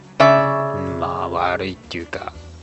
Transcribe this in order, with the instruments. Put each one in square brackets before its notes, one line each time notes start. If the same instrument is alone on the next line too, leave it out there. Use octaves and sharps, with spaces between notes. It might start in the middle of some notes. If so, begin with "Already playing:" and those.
[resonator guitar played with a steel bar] C#3 D5 E5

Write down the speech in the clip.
まあ悪いっていうか